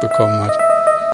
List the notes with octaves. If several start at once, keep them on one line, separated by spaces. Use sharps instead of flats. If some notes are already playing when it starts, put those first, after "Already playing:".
Already playing: E5
E5
D#5
E5
D#5
D#5